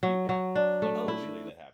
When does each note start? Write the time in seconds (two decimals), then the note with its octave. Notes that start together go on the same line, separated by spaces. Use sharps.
0.03 F#3
0.29 F#3
0.55 D4
0.82 A3
1.08 E4